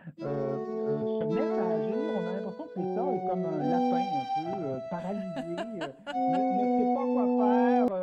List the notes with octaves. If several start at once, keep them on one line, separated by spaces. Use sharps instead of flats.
E4
A3 F#4
A3
E4
F#4
G4
B4
B4
F#3 G5
F#5
F#3
E5
B3 G5
E5
C4 F#5
B3
B3 A5
G5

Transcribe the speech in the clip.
se mettent à agir. On a l'impression que l'État est comme un lapin un peu euh, paralysé, euh, ne, sait pas quoi faire.